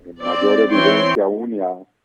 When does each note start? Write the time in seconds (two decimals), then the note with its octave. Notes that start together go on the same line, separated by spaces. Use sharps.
0.22 C4 D5
0.69 E3 C4 C#5 G5 C6